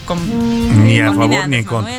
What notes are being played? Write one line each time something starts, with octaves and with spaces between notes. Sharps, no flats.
G#3
A#3
D4
C4
D4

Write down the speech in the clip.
Con, Ni eh, a con favor ni en Andrés contra.